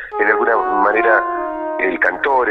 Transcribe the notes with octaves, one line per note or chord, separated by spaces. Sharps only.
G#4
F#4
F4
D#4